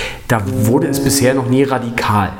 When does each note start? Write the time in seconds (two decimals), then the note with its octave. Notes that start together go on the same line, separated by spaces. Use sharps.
0.46 C3
0.84 C#3